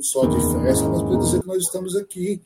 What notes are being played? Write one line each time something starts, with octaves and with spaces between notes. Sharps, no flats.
F#1 E2 D#3
G#2 D#3 G#3 C#4 E4
E2 B2 A#3 D#4 G#4